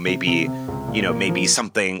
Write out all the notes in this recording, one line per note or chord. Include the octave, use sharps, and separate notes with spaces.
C3
C3
C3
C#2
A#2
A#3
F3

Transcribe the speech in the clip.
maybe, you know, maybe something